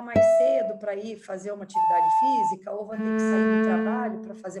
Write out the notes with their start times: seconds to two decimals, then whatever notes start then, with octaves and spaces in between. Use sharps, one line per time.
0.16 E5
1.75 A5
2.97 A3